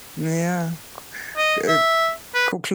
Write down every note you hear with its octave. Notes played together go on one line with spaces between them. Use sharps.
D#5
E5
B4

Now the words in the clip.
Ja, kako